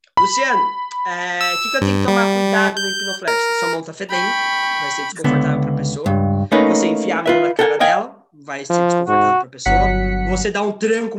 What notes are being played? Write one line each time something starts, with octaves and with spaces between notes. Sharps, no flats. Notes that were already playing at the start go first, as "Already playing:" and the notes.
B5
E6
G2
G3
G6
A#4
G5 B5 C#6
C#2 D3 B3
C#2 G2
A3 A#3 C#4 D#4 B4
F4 B4 E5
A4 A#4 G5 G#5
D#5 F5 G5 G#5
F3
G#2 F#4
G1 F#3 F#5 B6 C#7